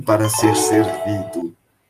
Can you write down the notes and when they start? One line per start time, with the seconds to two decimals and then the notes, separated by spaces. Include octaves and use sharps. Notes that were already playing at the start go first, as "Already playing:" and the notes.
0.25 C6
0.34 A5
0.43 D#4 F#4 A4 G#5
0.58 F#5
0.73 E5
0.88 E5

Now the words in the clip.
para ser servido,